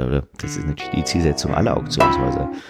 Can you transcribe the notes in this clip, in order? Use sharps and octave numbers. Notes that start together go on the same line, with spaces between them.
D3
C2 F#4
D#2 B2 D3
C#4 D#4 F4 E5 G5 B5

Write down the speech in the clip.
Aber das ist natürlich die Zielsetzung aller Auktionshäuser.